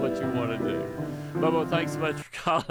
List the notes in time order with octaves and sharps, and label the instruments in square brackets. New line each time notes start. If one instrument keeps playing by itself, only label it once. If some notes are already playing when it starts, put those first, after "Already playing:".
Already playing: [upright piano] G3 B3 E4
C3
G3 B3 E4
D3
F3 C4
D3